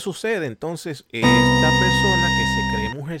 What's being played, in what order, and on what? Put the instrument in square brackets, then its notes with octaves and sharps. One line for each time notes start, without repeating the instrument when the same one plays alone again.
[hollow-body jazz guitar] C2 B3 [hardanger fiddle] A#5